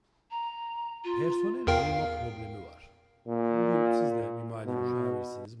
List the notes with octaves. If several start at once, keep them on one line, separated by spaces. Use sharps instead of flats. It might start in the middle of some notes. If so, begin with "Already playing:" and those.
A#5
F4
E2 A#4 F5 G5
A#2
B2